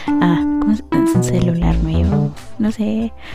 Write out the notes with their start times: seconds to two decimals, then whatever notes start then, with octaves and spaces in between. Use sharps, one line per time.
0.08 D4
0.92 E4
1.15 B2
1.62 A1
1.94 E2
2.12 D3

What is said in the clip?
ah, un celular nuevo, no sé,